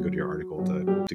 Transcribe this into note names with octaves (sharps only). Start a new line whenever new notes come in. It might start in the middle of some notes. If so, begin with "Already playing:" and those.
Already playing: F#3 F#4
F#3 F#4
G3 G4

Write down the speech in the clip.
go to your article to to